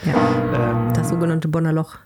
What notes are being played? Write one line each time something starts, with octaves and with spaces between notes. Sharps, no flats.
B1 G2 A#3 B3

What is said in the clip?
Ja. Ähm, Das sogenannte Bonner Loch.